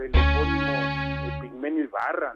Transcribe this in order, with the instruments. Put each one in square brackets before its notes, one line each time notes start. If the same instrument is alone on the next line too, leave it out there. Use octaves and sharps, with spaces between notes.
[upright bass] D2 [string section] C#4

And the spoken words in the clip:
el epónimo Epigmenio Ibarra,